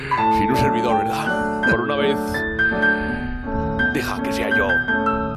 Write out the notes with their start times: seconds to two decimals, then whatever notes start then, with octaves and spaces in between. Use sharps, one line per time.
0.11 B5
0.17 A2 A5
0.54 F#3 A3 D4
0.89 A2 G5
1.26 F#3 A3 D4 F#6
1.63 A2 G6
1.98 F#3 A3 D4
2.34 A2 A6
2.59 G6
2.71 F#3 A3 D4
2.82 G6
3.07 B2
3.43 A3 C#4
3.79 B2 G6
4.16 A3 C#4
4.51 B2 G6
4.69 G6
4.88 A3 C#4 G6
5.06 E6